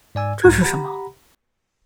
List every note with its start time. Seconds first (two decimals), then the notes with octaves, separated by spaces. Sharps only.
0.15 G#2 D5 G#5 E6
0.42 B1 G#2 A#5 G#6
0.62 G4 F#5 A#5 B5